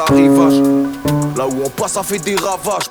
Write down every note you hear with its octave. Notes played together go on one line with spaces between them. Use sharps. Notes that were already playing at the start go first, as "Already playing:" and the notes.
C#3 C#4
D3 D4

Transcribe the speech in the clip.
arrivage. Là où on passe, ça fait des ravages.